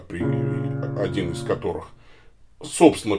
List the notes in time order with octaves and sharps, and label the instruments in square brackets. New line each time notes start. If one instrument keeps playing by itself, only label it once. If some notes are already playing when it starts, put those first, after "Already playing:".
[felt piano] A#2 C#3